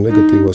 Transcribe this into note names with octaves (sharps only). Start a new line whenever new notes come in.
D#4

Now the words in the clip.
negatīvo